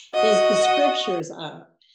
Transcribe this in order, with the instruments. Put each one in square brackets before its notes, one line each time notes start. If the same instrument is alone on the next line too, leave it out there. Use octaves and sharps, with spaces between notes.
[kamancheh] F#4 D#5